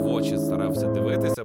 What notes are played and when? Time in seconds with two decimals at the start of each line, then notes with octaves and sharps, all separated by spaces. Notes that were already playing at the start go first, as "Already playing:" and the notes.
Already playing: D#3 G#3 C#4 E4
0.75 A2 G#3 C4 E4 C5